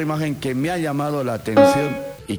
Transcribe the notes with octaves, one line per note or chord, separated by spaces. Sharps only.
C#4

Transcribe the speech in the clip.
imagen que me ha llamado la atención y